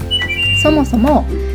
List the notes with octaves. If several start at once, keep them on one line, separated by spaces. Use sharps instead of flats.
F#7
B6
D7
F7